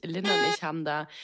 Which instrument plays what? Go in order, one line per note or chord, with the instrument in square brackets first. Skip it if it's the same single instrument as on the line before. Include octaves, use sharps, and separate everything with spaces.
[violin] G#4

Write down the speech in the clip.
Linda und ich haben da